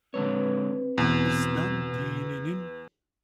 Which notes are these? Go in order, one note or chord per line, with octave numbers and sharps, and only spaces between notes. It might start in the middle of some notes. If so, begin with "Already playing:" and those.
D3 G#3 C4 B4 C#5
E2 B2